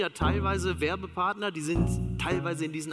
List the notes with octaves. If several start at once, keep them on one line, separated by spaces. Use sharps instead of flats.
E2 C3
A#1 F#2
C#3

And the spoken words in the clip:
ja teilweise Werbepartner, die sind teilweise in diesen